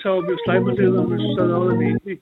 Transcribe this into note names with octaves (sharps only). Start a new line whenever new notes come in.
D5
B4
A#4
B2 F#3 A#3 G#4
A#4
B4
B2 F#3 A#3 B4
D4
D#4
B2 G#3
D#4
D4
B2 G#3 D#4
F#4
A#2 F#3 A#3 A#4
G#4